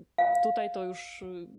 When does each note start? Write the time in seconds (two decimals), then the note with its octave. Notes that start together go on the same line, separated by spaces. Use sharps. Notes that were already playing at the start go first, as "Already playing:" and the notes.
0.18 F5